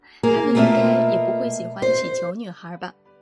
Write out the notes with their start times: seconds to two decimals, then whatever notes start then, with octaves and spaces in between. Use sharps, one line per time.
0.23 A#3 G#4 A#4
0.55 B2 A3 A#3 E4 F4 E5
1.82 C5